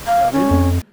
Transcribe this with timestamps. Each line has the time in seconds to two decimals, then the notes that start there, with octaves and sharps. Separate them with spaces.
0.07 F5
0.33 C#4
0.51 F2